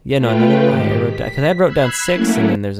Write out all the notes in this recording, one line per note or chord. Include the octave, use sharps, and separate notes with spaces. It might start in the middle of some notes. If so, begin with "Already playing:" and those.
A3 F4 B4 G5
G#2 D#3 G4
B6
B5 E6 F#6 G#6 C7
F#3 A3 A#3 C#4 E4